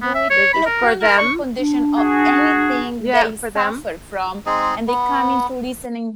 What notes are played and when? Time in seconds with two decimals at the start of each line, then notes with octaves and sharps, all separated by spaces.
0.02 B3
0.15 E5
0.30 C#5
0.53 B5
0.66 A#4
1.02 A#4
1.18 C#6
1.59 D4
1.97 F#4 G#4
4.46 G#3 C4 D#4 G#4
4.87 B3